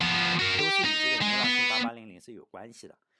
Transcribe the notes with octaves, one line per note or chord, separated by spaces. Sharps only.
F3 B3
F#4 A#4
G4
D#4
G#3
B3